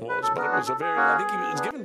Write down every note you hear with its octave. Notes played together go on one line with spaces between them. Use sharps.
B4
A4
B3 D4 F#4 A#4
G#4
A4
G#4
A#3 C#4 F#4
B3 D4